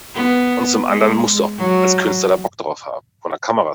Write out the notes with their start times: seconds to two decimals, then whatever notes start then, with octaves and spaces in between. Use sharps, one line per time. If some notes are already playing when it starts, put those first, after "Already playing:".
0.15 B3
0.87 G#3
1.58 F#3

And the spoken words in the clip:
und zum anderen musst du auch als Künstler da Bock drauf haben, von der Kamera